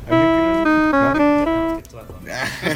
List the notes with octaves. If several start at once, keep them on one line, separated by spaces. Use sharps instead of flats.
E4
D#4
C#4
D#4
D4
E4